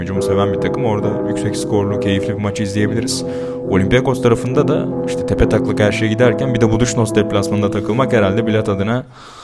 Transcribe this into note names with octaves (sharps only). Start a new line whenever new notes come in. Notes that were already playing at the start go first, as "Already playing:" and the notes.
Already playing: C#2 B2 B3
B2 G3 B3 D#4
C#2
B2 G3 B3 D#4
C#2
B2 G3 B3 D#4
E2
C3 F3
E2
C3 F3
E2
C3 F3
E2
C3 F3
A2
E3 G#3 B3 E4
A2
E3 G#3 B3 E4
A2
E3 G#3 B3 E4
A2